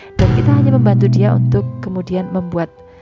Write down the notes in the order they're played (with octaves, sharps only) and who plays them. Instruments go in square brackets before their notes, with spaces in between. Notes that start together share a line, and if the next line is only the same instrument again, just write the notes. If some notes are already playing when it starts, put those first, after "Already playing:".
[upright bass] G#2 B2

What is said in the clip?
dan kita hanya membantu dia untuk kemudian membuat